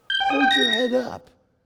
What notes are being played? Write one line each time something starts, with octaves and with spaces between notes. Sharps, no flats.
G6
G5
D#6
G5
A#6